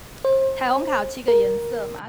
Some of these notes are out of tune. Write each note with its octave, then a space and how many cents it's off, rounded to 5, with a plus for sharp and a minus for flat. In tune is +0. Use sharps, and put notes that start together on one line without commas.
C5 +35
A#4 +15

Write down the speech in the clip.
彩虹卡有七个颜色嘛。